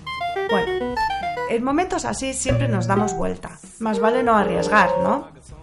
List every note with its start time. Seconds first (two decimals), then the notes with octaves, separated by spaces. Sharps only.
0.07 C6
0.20 F5
0.36 G4
0.49 A#4
0.67 F#4
0.81 B3
0.97 A5
1.10 G5
1.23 F5
1.37 B4
2.49 A#2 C#5 D5
2.97 G4 F#5
3.92 A#4
4.40 D4 G#4 A#4 C5
4.77 C5 C#5 A#5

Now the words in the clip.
Bueno, en momentos así siempre nos damos vuelta. Más vale no arriesgar, ¿no?